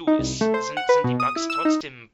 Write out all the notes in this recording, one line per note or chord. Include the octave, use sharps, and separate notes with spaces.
D#4
C2
A3
C5
F#5
B4
B2
D#6
E4
E6
D#4